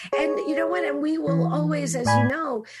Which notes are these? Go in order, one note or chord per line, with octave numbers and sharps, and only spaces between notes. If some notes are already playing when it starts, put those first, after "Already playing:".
G#4 C#5
E3
A2 D5 G#5 B5 G#6